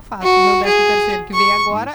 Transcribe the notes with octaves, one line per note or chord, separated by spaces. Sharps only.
F#4
G#4
C#6